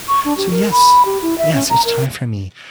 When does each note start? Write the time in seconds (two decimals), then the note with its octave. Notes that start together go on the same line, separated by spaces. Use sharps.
0.08 C#6
0.25 D4
0.37 G4
0.51 A#4
0.72 B5
1.05 G4
1.22 E4
1.38 E5
1.53 C#4
1.70 A#5
1.85 A#4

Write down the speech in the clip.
So yes, yes, it's time for me